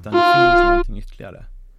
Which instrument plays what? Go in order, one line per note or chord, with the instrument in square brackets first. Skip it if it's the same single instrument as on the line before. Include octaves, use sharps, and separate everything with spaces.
[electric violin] F4